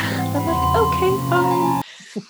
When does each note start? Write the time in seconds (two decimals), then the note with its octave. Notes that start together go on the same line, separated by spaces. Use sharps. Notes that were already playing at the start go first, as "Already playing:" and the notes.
Already playing: G#2 E3 G3 C4
0.18 F#5
0.36 B5
0.47 E2 C#3 F3 C6
0.62 C6
0.77 C6
1.07 C3 F3 A#3 C#4
1.30 B5
1.35 A#5
1.51 G#5
1.65 A5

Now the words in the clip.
I'm like, okay, fine.